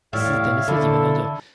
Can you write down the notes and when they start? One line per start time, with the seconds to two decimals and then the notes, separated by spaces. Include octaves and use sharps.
0.13 A2 G3 C#5 E5 F5
0.68 D3 E4 A4